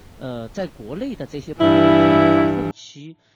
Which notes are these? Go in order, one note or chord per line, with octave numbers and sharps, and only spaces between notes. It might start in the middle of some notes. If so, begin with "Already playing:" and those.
G2 E3 E4